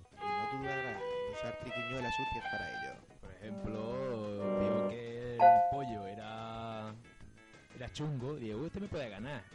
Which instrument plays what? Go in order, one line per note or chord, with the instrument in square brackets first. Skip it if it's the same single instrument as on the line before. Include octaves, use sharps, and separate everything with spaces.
[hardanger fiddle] G#4
G4
B4
D#4
E5
A5
G5
[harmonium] G3
G2 B2 G3 A#4 C5 D5
[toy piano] C5 F5 A5